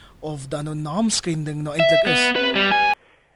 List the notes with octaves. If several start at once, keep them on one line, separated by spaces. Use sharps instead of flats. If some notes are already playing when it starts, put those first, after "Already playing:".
E5
B3
B4
G3
G#5